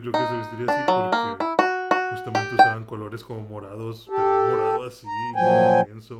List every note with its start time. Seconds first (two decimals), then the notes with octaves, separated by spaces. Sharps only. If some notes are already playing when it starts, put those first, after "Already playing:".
0.14 D#4
0.68 D4
0.88 F#3
1.12 A#3
1.40 E4
1.59 F#4
1.91 F#4
2.35 G4
2.59 G5
4.09 G4 A4
5.07 A#5
5.36 A#2 F3 F#3 G5 G#5